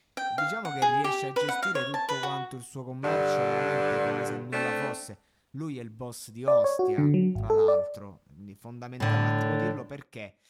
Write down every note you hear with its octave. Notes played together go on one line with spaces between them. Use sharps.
G5
F5
F#5
G#4
G4
B4
F#5
F5
C#5
A5
B4
F#4
G2 D3
A3 C4 D4
D5
C#5
F#4
D3
F#3
G#1
A4
D5
A2 D3